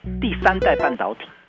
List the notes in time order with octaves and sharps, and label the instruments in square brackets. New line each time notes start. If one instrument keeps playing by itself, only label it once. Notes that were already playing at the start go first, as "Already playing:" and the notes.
[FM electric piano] B1 F#3
[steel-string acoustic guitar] F#4
B4
[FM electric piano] F4 A5 C6 [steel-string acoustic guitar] E5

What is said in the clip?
第三代半导体，